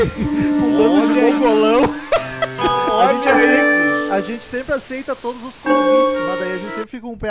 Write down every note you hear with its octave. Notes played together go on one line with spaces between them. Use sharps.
D4 D#4
C3
B3 G#5
D4 A4 D5 G5 G6
D4 C5 C#6
A#4
E4